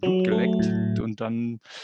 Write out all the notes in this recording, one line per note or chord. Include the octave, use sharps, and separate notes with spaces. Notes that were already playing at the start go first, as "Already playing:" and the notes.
F#3
A3
A2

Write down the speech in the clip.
Blut geleckt und dann